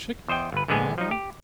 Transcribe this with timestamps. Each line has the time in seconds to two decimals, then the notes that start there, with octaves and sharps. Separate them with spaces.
0.28 E2 C5 D#5 G5
0.52 G1 B4
0.68 A#1 D3 G#3 B3 G#4 G#5
0.98 F3 D#4
1.11 G4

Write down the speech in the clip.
schick. Aber